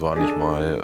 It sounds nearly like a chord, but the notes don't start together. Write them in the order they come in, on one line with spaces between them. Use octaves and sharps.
D5 G#4 D4 A4